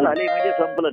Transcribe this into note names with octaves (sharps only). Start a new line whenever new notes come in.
D#5
F5
C#5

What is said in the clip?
झाले म्हणजे संपलं